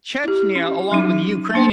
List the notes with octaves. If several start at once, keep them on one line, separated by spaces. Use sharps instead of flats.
E4 G4
C#4
F#3 C#4 D#4
A#3 D4 C5 G5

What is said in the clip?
Chechnya along with the Ukraine